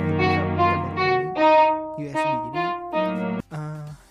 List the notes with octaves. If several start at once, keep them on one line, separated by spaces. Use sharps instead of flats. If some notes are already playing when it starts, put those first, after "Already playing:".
Already playing: F#2 D#3 A#3
F#4
F4
F#4
D#4
D#4
F4
A2 F#3 A#3 D#4